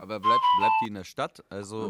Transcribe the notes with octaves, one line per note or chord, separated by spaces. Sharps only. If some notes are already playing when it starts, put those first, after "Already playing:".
C6
B5
A5